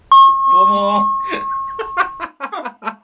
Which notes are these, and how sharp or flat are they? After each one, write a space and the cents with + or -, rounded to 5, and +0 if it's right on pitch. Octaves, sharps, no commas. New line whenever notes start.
C#6 -40